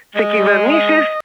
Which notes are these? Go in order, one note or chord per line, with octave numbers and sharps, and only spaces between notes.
G#3
D#5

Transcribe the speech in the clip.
σε κυβερνήσεις